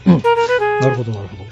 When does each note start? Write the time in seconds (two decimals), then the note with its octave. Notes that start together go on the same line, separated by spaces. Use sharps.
0.24 A#4
0.36 A#4
0.48 B4
0.60 G#4